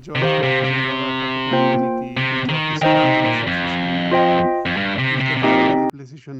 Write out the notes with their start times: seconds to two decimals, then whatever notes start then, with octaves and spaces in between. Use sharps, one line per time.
0.15 C3
0.22 D#3 G4 C5 F5
0.43 C3
0.65 C3
1.51 A#3 F4 C5 G5
2.17 C3
2.49 D#3
2.82 D#3 D#4 C5 D#5 G5
2.95 D#3
3.04 C3
3.25 A#2
3.47 F2
4.11 F4 C5 D#5 G5
4.66 F2
4.77 G2
4.99 C3
5.20 C3
5.37 C3
5.43 A#2 C4 D#4 G4 D#5 G5